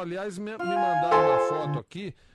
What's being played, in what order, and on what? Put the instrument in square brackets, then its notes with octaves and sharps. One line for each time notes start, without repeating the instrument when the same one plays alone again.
[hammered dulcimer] F4 [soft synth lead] F6
[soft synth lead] G#5
[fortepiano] A4 G#5 C6 [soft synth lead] C5
[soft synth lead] D3